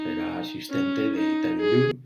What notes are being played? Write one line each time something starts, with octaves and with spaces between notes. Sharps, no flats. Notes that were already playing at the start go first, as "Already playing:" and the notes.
Already playing: D#4
C#4
D#4
G#4